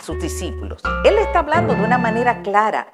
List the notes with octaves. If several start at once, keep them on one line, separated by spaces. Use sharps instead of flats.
D#2 F#4
B1 F3 D6 E6 F6
C#5 A5
D#1 A2 F3 A3 C5 C7
C#2 F3 F#3 A5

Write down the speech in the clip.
sus discípulos? Él está hablando de una manera clara,